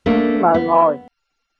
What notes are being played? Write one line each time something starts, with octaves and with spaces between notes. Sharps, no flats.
A3 A#3 D4
B3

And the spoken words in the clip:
xin mời ngồi.